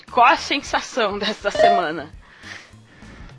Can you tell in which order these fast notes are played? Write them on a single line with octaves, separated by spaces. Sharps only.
D5 D#5 F5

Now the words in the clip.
Qual a sensação dessa semana?